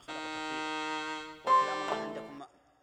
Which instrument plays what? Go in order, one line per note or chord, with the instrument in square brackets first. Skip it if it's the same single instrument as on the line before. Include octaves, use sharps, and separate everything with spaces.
[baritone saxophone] D#3
[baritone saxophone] G3 [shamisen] C5
[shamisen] E3 A3